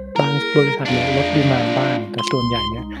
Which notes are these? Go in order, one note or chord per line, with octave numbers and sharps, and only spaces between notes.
A#4
D4 F4
C6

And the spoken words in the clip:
บางบริษัทเนี่ยลด demand บ้าง แต่ส่วนใหญ่เนี่ย